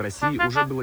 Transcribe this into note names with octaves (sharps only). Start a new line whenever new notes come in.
D4
F4
D4